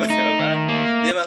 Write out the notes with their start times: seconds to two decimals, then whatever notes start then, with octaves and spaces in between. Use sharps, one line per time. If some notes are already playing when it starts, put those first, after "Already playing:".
Already playing: A3
0.10 D#4
0.39 D#3
0.68 A#3